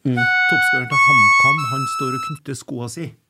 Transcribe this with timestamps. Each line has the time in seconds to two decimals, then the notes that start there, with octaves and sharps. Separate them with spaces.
0.17 F#5
0.91 C#6
1.58 E6